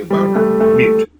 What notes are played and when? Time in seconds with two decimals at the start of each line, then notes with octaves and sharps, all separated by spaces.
0.10 G3
0.35 A3
0.60 A3